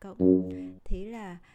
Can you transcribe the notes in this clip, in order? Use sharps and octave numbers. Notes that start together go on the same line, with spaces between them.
F#2